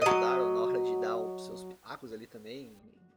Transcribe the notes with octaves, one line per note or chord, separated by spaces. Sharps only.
F#3 D#5